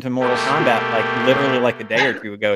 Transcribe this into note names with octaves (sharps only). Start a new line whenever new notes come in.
B2 A3 A#3 G4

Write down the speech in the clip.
to Mortal Kombat like literally like a day or two ago.